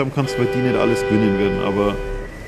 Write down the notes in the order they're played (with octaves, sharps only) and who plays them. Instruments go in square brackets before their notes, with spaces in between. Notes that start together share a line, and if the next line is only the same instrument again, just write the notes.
[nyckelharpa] G4 B4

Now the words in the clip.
haben kannst, weil die nicht alles gewinnen werden. Aber